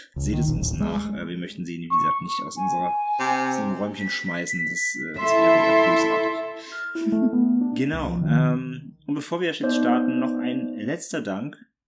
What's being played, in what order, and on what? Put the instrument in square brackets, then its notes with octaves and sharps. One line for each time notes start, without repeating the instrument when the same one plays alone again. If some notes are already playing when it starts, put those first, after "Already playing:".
[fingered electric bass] C#2
D#3
A#1
D1
G#3
[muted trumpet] C#6
[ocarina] G#5
[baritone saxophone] C3 [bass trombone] C4
[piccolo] B6
[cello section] E4 A4 E5 [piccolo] C6
[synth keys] F6
E4
A3
B3
D4
C2
F3
D#3
[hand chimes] B3 D#4 C5 D5 G6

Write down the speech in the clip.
seht es uns nach. Äh, wir möchten sie, wie gesagt, nicht aus unserer aus unserem Räumchen schmeißen. Das, äh, das wäre ja bösartig. Genau. Ähm, und bevor wir jetzt starten, noch ein letzter Dank.